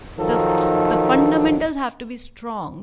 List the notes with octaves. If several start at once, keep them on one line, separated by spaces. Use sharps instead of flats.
D#3 F3 F#3 D#4 A4